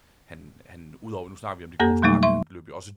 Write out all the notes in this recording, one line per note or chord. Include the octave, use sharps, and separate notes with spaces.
F2 A#3 G4 A4 A#5
B2 F#3 G3 A3 D#4
E5 C6 C#6